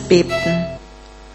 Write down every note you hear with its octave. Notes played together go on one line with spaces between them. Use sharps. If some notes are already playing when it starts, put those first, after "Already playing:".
Already playing: F2 C3 F3
E5